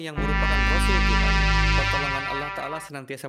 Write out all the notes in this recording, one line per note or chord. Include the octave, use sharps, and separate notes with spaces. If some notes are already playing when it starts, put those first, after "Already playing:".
G#1 G3